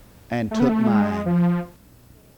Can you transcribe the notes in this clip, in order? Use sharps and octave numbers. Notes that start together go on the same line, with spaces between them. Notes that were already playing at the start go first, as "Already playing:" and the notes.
A3
B3
A3
G#3
F3